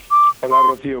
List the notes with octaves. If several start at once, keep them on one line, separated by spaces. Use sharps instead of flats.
D6
C6